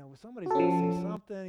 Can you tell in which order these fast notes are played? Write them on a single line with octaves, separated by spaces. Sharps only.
F#4 A4 C#4 F3